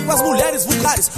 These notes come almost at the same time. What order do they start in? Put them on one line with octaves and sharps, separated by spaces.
B4 G5 C5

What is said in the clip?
com as mulheres vulgares.